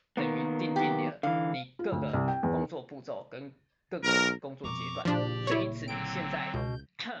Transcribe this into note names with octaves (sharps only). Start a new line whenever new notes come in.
D#3 A#3 B3
F#3 G4
D3 E3 F5
F4
D2
C2
G5
E2
B1 A#4
F2 B2 A#5 C#6 D6
F#1 A#2 F3 D4 G4 D5
E4 C#5
D3 F#3 C4 D7
C#2 B2 G6